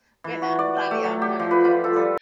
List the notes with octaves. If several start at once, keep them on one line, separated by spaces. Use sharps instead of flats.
E3
F#4
D5
G5
A3
F#3
G4
F3
B4
F4
A4
G3